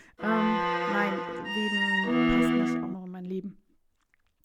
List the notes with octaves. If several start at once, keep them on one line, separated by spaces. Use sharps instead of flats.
F3 B4
A#5
E3 B3